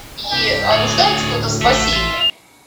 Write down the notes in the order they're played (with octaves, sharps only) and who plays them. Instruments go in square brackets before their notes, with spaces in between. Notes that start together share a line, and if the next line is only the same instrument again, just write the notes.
[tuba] C2 [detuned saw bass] G2 [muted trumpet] G4
[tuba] D2 [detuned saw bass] A2 [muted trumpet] G#4 [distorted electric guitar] C#5 D5
[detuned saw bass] A1 [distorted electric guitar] A3 [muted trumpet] E5
[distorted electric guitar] F4 C6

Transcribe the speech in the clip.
и а нуждается кто-то в спасении.